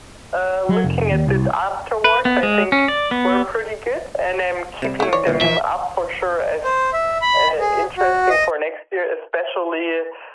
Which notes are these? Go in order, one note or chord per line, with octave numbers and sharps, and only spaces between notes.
F#3
F1
D#2
C2
B4
B3
G#3
C#4
D5
B3
C3 G3 E7
A3 E4
E3 C#5 D5
G1 A#2 D3 E3
A#2 E3 F3 E5
C5
E5
B5
G#4
F#4
D#5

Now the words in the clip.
uh, looking at it afterwards, I think were pretty good. And I'm keeping them up for sure as uh, interesting for next year, especially